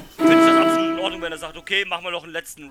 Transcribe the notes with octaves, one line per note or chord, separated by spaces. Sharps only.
E4